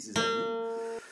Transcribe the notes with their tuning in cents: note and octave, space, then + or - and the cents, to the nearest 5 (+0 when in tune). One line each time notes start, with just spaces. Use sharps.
A#3 -35